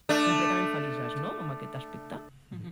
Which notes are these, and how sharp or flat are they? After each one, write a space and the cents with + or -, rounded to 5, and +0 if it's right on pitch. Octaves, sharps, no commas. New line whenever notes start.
A3 +0 D4 +15